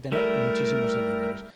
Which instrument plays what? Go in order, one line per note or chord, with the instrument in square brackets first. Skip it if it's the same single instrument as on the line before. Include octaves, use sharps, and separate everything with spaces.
[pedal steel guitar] G3 A3 E4 [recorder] A#4